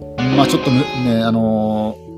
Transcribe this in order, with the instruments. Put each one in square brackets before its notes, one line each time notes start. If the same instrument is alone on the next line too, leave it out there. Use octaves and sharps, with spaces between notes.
[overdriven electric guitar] G#3 [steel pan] D5 F#5
[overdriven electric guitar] B3 C4 [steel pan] D#4 F#4 C5
[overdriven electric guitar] G#4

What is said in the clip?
まあ、ちょっとね、あの